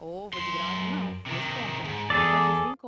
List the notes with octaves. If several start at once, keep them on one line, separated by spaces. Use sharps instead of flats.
F#2 C6
C3 D#3
C#2 G#2
E2 G#4 A4 D5